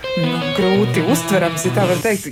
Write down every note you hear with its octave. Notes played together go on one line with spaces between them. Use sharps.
C5
B3
C#5
A#4
B2
E3
E3
E3
B2
D3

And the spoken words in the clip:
nu, grūti uztverams, ja tā var teikt,